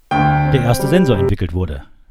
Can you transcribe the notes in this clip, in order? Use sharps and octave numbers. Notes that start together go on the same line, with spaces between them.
D2 G5
C4
G3
C3